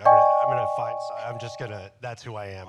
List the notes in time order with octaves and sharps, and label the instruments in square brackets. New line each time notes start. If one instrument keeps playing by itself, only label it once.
[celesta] D5 D#5 G5 G#5 C#6